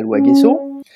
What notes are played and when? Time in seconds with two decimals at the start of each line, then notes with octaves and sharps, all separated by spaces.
0.14 C#4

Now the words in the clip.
loi Guesso